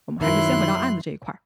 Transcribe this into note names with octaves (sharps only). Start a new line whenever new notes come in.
F#2 D#3 F#3 E4 C6 F#6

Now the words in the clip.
我们还是先回到案子这一块。